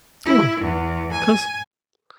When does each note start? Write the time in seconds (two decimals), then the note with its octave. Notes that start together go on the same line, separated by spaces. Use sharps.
0.23 E4
0.59 E2
1.11 G#5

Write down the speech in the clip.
Oh, krass.